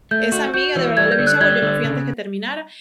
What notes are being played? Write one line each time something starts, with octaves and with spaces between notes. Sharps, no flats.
A3 G6
F#4
F#4 G6
E3
G3 G#6
G6
D3
F#6
G3 G#6
D3
C#3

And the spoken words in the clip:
esa amiga de verdad Levi Shower, yo me fui antes que terminara.